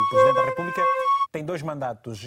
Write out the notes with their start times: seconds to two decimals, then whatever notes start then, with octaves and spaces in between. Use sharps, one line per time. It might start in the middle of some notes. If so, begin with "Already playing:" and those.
Already playing: C#6
0.13 C5
0.34 C5
0.55 C5
0.75 C#6
0.96 C#6